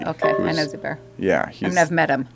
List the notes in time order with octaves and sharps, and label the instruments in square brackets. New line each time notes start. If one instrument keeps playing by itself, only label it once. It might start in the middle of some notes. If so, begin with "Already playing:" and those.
[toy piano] G4 D5 D#5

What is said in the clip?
Zubair. Okay, I know Zubair. Yeah, i mean i've met him.